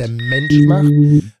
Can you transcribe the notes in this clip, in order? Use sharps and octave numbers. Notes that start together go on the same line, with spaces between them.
A#6
D3